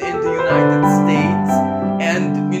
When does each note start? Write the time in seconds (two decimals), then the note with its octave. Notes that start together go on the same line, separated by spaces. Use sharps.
0.02 G4
0.14 A4
0.26 B4
0.39 C5
0.50 D3 B4 D5
0.82 G3 G5 B5
1.15 G2 F#5 A5
1.48 C4 E5 G5
1.82 G3
2.14 D3